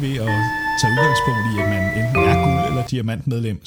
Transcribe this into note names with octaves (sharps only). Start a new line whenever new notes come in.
D#4 A5 A6
A#4 D5 A#5 B5
D#4 F#4 E5 B6
F2 E4 G4 F5 D6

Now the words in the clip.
ved at tage udgangspunkt i, at man enten er guld- eller diamantmedlem,